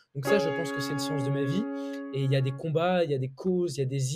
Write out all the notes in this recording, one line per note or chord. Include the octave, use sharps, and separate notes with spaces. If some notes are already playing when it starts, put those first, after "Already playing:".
C#4 G#4 C#5